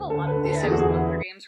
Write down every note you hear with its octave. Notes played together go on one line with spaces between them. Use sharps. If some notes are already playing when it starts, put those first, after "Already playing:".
Already playing: D2
D3 A4
B4
D3
A4
E2 G#4
F#4
G#4
E3 E4